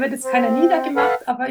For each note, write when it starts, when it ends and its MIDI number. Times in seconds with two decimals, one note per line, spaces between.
0.24 0.89 60
0.96 1.15 69
0.96 1.15 71
0.96 1.15 77
0.96 1.15 78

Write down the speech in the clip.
wird jetzt keiner niedergemacht, aber